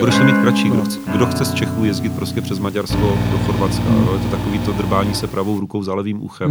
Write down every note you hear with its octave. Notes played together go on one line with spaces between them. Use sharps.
F#3 G#3 C#4 G#4 B4 C5
F#2 B2 D3
A#1 G2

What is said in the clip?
Budeš to mít kratší. No. Kdo, chce, kdo chce z Čechů jezdit prostě přes Maďarsko do Chorvatska, Hmm. jo, je to takový to drbání se pravou rukou za levým uchem.